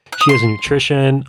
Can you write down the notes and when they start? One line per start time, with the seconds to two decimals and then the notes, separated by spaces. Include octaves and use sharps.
0.12 F#6
0.21 D#6
0.29 C6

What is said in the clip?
She has a nutrition.